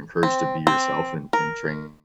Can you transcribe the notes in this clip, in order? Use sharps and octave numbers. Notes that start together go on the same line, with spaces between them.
C4
C4
A#4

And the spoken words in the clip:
encouraged to be yourself and, and train